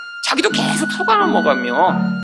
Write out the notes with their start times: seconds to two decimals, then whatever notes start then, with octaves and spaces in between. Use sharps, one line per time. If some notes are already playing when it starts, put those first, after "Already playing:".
Already playing: F6
0.39 F6
0.50 D#3 G#3 B3 D4 F#6
1.19 G3 A#3 D#4 G#4 F#6
1.87 D3 F#3 A3 F6